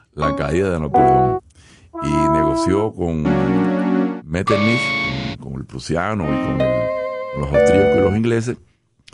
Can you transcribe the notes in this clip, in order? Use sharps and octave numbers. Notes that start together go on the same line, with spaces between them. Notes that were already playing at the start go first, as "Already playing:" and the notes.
C#4 C#6
B3 E4 F#4 F#5
E4
F#3 A#3 C#4 D4 F#4
A2 C#3 D5 C#6 D6
C4 D#4
C5 D#5
D2 B4 D5 F#5